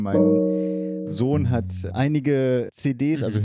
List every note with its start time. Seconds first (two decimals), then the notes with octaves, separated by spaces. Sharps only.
0.13 F#3 D#4 A#4 C#5
1.33 F#2